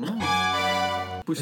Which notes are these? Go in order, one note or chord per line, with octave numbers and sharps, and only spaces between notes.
F#2 F#5 G#5 D6
D5 B5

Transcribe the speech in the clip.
Ну, пусть